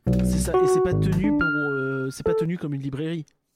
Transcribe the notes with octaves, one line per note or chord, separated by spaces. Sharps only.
B1
F#4
G#1
D4
F6
A4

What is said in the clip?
C'est ça, et c'est pas tenu pour, euh, c'est pas tenu comme une librairie,